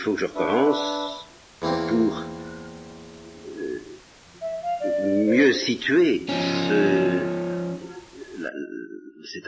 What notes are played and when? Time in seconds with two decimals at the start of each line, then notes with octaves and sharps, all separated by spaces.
0.35 D4 B4 E5
1.62 E2 E3 A#3 C4
4.41 E5
4.62 F5
4.80 D5
5.26 C5
6.29 F3 C#4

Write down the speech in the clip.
faut que je recommence pour euh, mieux situer ce... C'est